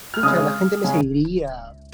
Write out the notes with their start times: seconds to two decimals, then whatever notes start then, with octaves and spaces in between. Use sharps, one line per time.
0.14 F6
0.23 C#3 G#3 C#4 D#6
0.84 C#3 G#3 C#4